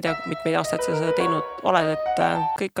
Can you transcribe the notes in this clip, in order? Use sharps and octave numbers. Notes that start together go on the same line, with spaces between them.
E5
D#5
B4
A#4
B4
C#5
D#5
D#5
F#5
G5
A5